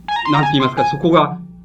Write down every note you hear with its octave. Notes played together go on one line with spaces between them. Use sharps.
G#5
A#5
C6
A#5
G#5
C6
G#5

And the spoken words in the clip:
なんて言いますか、そこが、